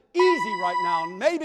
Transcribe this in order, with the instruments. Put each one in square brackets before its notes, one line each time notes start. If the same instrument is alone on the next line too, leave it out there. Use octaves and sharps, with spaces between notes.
[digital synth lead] B5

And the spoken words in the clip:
easy right now, and maybe